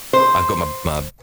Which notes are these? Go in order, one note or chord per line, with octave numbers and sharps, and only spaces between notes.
C5